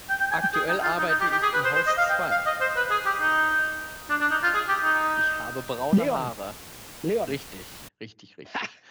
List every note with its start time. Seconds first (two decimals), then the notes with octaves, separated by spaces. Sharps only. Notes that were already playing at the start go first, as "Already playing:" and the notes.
0.09 G5
0.20 G5
0.32 G#5
0.42 G5
0.54 G#4
0.68 D#4
0.83 F4
0.98 D#4
1.09 D#4
1.21 G4
1.32 G4
1.42 G#4
1.54 B4
1.65 C5
1.75 C5
1.87 D#5
1.98 F5
2.09 G5
2.31 F5
2.46 D#5
2.61 C5
2.76 B4
2.91 G#4
3.06 G4
3.21 D#4
4.10 D4
4.21 D4
4.31 D#4
4.43 F4
4.54 G#4
4.69 G4
4.84 D#4